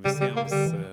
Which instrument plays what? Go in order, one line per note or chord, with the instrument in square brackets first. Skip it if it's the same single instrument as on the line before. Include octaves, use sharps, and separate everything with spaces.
[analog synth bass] C#3 [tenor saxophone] G3
[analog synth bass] D3
[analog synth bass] C#3 [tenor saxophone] G3
[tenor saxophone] A#3
[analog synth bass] D3 [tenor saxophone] G3
[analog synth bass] E3